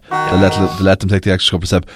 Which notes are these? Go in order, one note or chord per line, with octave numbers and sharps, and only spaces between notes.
D#3 F#4 F#5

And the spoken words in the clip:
Yeah. Yeah. They let they let them take the extra couple of steps.